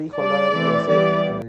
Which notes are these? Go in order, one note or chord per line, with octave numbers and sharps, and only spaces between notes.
G3 D4 D5
E3 A3 C4
E3 G3 B3 D5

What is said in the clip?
hijo, el David Yosef, en el